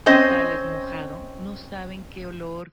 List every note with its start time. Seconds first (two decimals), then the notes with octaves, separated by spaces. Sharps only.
0.06 C4 C#4 C5 D#5